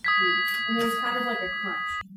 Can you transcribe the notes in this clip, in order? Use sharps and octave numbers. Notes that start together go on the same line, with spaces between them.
D#6 G#6 B6